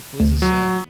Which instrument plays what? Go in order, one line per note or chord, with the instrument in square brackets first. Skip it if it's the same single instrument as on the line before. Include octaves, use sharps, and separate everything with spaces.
[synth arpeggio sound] D2
[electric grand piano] F#3